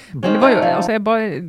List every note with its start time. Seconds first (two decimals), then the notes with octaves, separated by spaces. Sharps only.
0.23 D#3 C4 C#4
0.41 A3 D#4 A4
0.62 F3